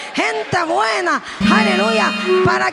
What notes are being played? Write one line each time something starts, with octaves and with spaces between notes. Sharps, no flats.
G3 A3 D#5 F6
F#4